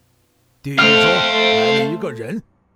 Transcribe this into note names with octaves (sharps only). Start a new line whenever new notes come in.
A3 C5 F5 G5 F6